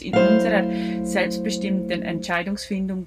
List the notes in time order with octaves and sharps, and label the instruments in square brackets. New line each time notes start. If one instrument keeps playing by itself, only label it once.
[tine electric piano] F#3 A3 E4 [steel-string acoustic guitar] C5 F5